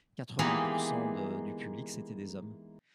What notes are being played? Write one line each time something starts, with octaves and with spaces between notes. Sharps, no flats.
E3 G#3 A#3 B3 D#4 G4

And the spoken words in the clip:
80% du public, c'était des hommes.